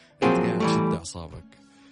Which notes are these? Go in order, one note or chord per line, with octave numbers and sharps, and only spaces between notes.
F3 F#3 A#3 C4 G#4
E3 G3 A3